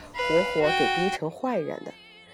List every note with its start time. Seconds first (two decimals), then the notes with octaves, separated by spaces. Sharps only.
0.15 B4 F5
0.62 F#4 G5